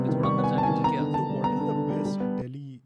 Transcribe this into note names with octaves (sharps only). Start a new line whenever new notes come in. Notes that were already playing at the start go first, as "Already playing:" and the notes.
Already playing: C3 G3 B3
D#3
G3 C#6
B3
G#5
C3 A5
G#5
D#3
B3 A#5
D3
D3 A5
G3
B3 A#5
D3
D3
G3
G3
B3